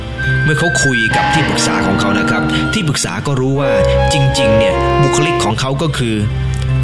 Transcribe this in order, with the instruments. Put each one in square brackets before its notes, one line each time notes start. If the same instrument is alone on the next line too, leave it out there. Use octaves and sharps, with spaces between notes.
[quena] G6
[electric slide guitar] B2 D3 G#5
A#3 D#4 G#4
[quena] F6
[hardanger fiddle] C#4 B4
G#5
C#4 A#4
F4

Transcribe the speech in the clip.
เมื่อเขาคุยกับที่ปรึกษาของเขานะครับที่ปรึกษาก็รู้ว่าจริงๆเนี่ยบุคลิกของเขาก็คือ